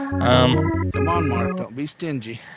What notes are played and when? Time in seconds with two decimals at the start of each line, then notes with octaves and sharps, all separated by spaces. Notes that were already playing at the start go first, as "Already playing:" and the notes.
Already playing: C#4
0.12 F#2
0.32 D#3
0.53 F#2 E4
0.74 F#2
0.94 F#2 G#4
1.15 F#2
1.36 F#3